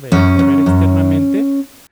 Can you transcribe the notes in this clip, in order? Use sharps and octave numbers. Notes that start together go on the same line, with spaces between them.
F#2 C#4
F#2
F#2